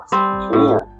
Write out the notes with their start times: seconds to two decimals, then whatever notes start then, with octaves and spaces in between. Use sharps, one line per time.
0.12 G3 C4
0.53 A2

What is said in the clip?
que se tinha,